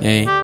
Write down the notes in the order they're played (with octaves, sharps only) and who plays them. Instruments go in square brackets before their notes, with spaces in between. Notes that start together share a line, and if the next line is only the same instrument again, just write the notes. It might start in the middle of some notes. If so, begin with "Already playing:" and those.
Already playing: [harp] D2
[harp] D3 C4 [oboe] G4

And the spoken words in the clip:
É.